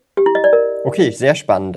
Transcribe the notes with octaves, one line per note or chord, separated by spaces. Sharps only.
G4
E4
D#5
D5
A#4